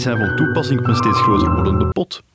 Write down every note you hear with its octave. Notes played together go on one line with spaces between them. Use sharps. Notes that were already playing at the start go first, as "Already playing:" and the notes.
Already playing: B2
G6
F#6
B2
B2 E6
D6
C6
D6
C6
E1
E6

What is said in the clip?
zijn van toepassing op een steeds groter wordende pot,